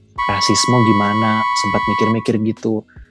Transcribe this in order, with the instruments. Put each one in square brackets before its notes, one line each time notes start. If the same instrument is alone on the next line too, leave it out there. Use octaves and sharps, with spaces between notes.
[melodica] B5 C#6